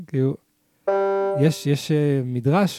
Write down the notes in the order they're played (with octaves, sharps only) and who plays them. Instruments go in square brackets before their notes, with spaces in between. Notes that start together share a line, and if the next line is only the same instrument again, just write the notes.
[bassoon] G3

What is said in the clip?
כאילו, יש, יש אה, מדרש